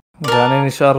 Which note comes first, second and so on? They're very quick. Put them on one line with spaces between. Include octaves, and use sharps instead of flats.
D5 A#4 A5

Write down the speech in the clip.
ואני נשאר